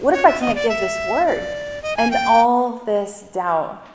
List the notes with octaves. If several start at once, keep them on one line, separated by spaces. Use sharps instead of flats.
C#5
E5
D#5
D5
E5
D5
D#5
G#5
G5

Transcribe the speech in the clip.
What if I can't give this word? And all this doubt.